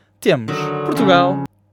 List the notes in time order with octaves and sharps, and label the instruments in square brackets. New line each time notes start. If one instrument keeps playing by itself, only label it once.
[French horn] D3 [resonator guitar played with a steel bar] D#3 F#3
[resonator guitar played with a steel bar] F2 C#3